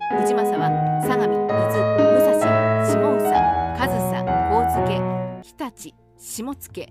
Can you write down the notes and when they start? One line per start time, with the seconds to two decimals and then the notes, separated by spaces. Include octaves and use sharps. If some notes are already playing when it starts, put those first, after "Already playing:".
Already playing: G#5
0.10 G#3 B3
0.56 D#3 F#5
1.03 G#3 B3
1.49 A2 D#5
1.74 D#5
1.96 G#3 D#4
2.41 A2 E5
2.88 G#3 D#4
3.25 F#5
3.34 E2 G#5
3.81 B2 F#3
4.27 E2 F#5
4.74 B2 F#3